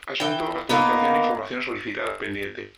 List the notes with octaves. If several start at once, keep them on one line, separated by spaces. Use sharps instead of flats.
E3 G5
A#3 B3 D#4